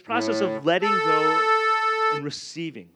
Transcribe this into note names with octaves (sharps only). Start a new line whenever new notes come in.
A2
A4